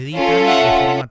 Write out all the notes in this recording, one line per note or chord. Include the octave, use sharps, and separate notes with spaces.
C#4 F4 A4
E5 F#5